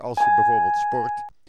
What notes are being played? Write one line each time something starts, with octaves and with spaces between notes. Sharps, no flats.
G#5